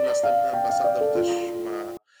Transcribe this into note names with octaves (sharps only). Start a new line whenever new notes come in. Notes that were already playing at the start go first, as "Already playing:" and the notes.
Already playing: D5
F5
G5
F5
D5
A4
F4